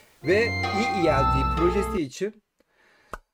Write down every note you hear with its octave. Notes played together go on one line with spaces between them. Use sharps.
F#2 F4 C7
G5 C#6 D#6
F1 B1 B3 A5 E6
A3 G#4 A4